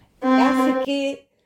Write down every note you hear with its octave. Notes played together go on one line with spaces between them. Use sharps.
C4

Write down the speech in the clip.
Hace que